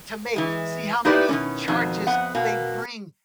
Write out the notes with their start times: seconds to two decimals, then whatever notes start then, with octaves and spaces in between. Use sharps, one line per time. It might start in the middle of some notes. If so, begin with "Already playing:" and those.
0.36 E3 G#3
1.05 D#4 E4 G4 B4 D5 D#5
1.29 B2 D#3 C#4
1.68 F2 B2 D#3
2.07 F2 B3 F#5
2.35 B2 A#3